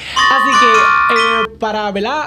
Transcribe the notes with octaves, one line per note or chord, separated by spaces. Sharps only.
C6 C#6 D#6 A6 A#6
C6 D6 F#6 A6 D7
C#6 F6 D#7
B6 D#7 G7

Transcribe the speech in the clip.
Así que, eh, para, ¿verdad?